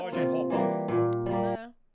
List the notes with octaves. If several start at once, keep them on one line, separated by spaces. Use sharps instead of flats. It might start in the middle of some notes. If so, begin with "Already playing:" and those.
Already playing: A#3
C3 F4
E3 G3 A#3
A#2
G3 A#3